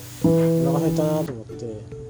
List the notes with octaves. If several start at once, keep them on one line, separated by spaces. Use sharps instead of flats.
E3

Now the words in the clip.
お腹減ったなと思って。